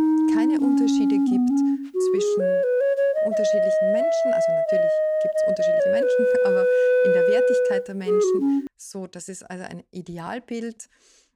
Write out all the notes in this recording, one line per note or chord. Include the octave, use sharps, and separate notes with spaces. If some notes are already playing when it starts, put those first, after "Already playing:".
Already playing: D#4
C#4
B3
C#4
F#4
G#4
C#5
B4
C#5
C#5
D#5
E5
D#5
E5
D#5
D#5
D#5
C#5
B4
G#4
F#4
C#4